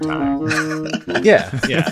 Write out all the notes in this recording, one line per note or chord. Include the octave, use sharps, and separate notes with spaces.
D#3
C#3
D#3
F2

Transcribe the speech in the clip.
time. yeah, yeah.